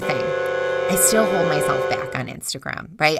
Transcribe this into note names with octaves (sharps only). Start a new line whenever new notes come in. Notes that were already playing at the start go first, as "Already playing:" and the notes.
G2 D3 F#3 C5 F#5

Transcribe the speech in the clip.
thing I still hold myself back on Instagram, right?